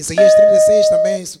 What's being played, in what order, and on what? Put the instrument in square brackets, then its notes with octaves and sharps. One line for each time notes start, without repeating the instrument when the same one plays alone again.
[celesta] D#5